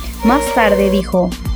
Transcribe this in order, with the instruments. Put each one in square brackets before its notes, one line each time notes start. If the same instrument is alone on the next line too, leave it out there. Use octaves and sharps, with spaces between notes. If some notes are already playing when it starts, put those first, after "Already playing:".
[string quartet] A#4 C#5
[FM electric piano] B4 C6 [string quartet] C#5